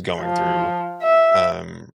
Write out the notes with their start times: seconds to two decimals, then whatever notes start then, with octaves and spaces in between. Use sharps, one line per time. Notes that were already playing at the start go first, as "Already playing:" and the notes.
0.22 F3
1.02 E5